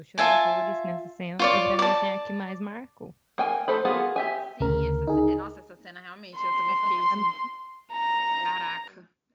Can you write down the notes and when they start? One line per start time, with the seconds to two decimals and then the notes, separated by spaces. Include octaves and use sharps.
0.18 F4 E5 G#5 A5
1.39 F4 C#5 D5
1.79 D5 A5
3.38 A#3 G5 G#5
3.68 A3 A4 C5 B5
3.85 A#3 B3 F4 F#4 G#4
4.16 G4 E5 G#5
4.60 D2 C#3 A#4
5.07 D#4 G#4
6.37 C6
7.92 A#5